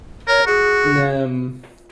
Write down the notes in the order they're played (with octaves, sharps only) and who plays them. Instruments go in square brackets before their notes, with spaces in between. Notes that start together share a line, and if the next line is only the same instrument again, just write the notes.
[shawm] A#4 [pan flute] C#5
[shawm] F#4 [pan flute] G#4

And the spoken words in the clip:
na,